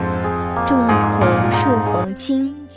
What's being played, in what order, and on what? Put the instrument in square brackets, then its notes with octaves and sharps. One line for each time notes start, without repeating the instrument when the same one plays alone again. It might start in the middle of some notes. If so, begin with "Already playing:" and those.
Already playing: [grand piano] F2 G#2 F3 G#3 [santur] C4 C5 F5
[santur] G#4
A#3
[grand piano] G#2 [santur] G#4
[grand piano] A#2 [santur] F5
[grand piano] G#2 [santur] D#4
[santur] G#3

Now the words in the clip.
众口铄黄金，